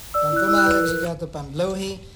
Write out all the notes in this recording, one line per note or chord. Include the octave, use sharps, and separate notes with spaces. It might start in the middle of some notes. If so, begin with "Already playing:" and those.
D5 E6
E4 F#6
E4 E6
F#6
B4
A#4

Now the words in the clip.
pan Komárek, říká to pan Dlouhý